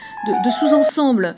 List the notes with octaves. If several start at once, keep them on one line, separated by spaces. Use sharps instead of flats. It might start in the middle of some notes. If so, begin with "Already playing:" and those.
A5
G#5
F#5
E5
D#5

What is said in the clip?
de, de sous-ensembles.